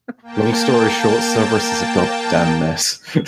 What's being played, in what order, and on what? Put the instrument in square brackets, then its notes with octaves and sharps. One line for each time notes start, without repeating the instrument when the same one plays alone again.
[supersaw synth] A#3 G5 A5